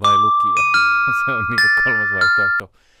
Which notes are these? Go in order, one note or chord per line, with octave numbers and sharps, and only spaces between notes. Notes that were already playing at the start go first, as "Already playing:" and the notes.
D6
D#7
F6
A6
F6